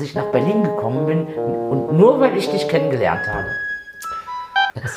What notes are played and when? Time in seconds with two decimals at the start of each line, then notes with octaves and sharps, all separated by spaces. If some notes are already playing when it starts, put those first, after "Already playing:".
0.16 G#3
0.33 G#3
0.96 D#3
1.37 A#2
1.88 D#3
2.46 D3
2.75 C#4
3.14 G#6
3.46 G#6
4.03 E6
4.27 B5
4.56 G5 G#5